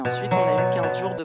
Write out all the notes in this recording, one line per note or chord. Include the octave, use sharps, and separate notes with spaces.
B2
F#3
B2
B2